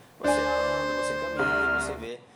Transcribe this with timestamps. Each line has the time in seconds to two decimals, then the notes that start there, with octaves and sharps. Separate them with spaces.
0.24 D2 D4 C5 G#5
1.39 C2 F6